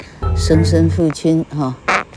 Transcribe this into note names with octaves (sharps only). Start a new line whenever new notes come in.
G1 E2 G#4 E6
F#2 D#3 A3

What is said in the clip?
生身父亲，哈，